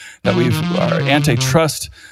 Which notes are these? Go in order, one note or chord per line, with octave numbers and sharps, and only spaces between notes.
F#3
E3
D#3
F3
F#3
F3
E3
C#3
D#3
D3
C3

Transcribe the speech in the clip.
that we've our antitrust